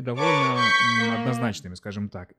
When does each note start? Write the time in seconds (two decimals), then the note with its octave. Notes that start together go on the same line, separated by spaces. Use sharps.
0.19 A#4 B4 C#5 A5 C#6 D6
0.57 C#6 G6 B6
1.00 A#3